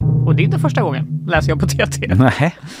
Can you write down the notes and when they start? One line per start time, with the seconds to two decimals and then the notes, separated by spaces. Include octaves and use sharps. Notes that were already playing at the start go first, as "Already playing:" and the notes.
0.01 B2 D3 D#3
1.35 E2 C#3